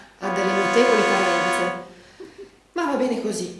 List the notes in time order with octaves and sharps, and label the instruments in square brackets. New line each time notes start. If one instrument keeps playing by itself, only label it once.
[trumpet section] B3 F4 C#5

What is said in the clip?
ha delle notevoli carenze, ma va bene così.